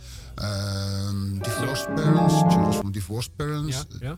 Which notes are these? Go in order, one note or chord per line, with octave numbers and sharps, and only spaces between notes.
G4 D5 E5
C#4
G#3 C#4
D#3 F3 A4
D5 F5 G#5 E7
E1 G#3 C4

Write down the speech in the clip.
um, divorced parents, children from divorced parents, Yeah, yeah.